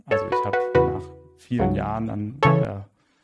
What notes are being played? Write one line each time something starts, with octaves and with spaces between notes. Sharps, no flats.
A4 C#5
F#4 B4
F#4 B4
E2 C#3 E3 F#4 B4
C#2 C#3 F#3
C#3 E3 A4 C#5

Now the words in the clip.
also ich habe nach vielen Jahren an der